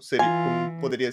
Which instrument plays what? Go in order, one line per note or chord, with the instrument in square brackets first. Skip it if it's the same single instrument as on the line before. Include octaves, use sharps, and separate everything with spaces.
[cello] E3 [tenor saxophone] F4 [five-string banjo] G#5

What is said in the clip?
seria, como poderia